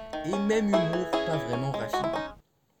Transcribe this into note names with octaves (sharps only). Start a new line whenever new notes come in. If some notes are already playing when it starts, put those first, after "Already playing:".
Already playing: A3
D#3
C#4
D#3
A3 E4 G#4
E3
C#4 E4 G#4
E3
C#4
G#3
G#3 F#4
E4
C#4 D#4